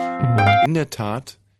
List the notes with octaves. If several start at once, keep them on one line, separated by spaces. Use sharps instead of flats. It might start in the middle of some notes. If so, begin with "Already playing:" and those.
Already playing: F3 C4 F5
G5
F5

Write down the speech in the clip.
Mhm. Und in der Tat